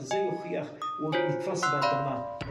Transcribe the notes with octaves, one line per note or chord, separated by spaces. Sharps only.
D#5 G#5
D#6
F4 F#4 C5 C#5 G#5
F#5 C6 E6 F#6 C7
D5 F5 B5 C6